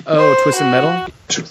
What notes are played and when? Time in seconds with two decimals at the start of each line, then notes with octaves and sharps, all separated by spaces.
0.18 C5
0.56 F#4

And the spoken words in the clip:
Oh, Twisted Metal.